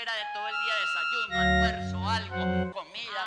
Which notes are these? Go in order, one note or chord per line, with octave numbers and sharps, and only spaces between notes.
G#5
E6 F6
D2 F#3 F5 A#6
F#2
F2 F#3 C5 F#5